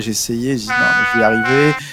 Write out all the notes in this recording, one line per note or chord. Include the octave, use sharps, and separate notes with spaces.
B3 F#5
C4